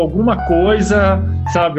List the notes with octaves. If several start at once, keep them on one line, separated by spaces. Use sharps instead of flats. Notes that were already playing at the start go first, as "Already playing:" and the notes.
Already playing: C#2
C#3
C#2 F#5
A3
F2
C3
A5